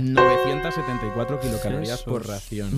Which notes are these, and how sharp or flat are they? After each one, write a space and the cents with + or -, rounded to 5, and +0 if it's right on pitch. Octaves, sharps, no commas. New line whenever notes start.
F#4 +0 C5 +0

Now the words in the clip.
974 kilocalorías Por ración.